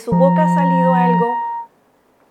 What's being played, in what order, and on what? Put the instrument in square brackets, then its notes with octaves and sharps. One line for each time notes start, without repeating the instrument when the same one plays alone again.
[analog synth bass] F3 [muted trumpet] A#5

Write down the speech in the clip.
su boca ha salido algo